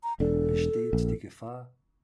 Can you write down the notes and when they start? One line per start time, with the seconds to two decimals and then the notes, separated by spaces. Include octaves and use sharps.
0.03 A#5
0.20 E1 D4 A4
0.93 A#1